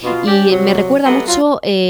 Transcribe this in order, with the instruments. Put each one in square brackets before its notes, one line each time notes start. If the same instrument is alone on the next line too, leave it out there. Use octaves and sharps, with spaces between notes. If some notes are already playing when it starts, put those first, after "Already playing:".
[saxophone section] B2 F4
C#4 D4 G4
C3 F#3
F#3 G3 A3 B3
F#3 F4